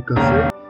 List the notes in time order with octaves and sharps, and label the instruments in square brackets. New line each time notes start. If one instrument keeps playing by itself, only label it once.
[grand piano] E1 D#2 C#3 A#5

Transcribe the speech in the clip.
café.